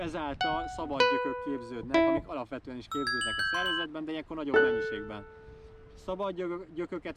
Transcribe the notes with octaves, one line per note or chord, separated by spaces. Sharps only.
F#5
B4
E4
E6
G#6
F#7
G6
C6
F#7
A4 F#6